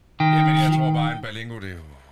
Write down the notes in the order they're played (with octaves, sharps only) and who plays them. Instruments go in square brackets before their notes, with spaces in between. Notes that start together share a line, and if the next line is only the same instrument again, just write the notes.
[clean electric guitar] D#3 [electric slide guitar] G5